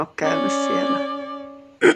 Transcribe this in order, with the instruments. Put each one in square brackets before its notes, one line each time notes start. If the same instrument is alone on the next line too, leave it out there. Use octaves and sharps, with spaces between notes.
[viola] C#4 D5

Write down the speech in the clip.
ole käynyt siellä.